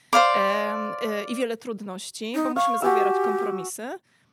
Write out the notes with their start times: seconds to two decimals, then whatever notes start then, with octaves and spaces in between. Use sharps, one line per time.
0.13 C5 D5 F5 D6
2.35 D#4
2.56 F5 C#6
2.82 F#4 G4 G#5 E6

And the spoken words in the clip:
e, i wiele trudności, bo musimy zawierać kompromisy